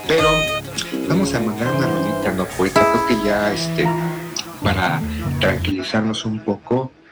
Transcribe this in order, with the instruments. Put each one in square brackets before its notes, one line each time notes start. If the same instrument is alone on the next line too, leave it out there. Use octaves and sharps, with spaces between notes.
[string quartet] D#5
[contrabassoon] C2
F#2
C#3
A#2
[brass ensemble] G2 E3 [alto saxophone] C5
[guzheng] E4 [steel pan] G#4
[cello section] E3
[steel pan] F4 A#5
[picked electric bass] E2 G2 D4
C3 D#3 A#3 C4
D#2 A3
G#1 F2 C#3 A#3
F1 F2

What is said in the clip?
Pero vamos a mandar una rolita, ¿no, poeta? Creo que ya este, para tranquilizarnos un poco,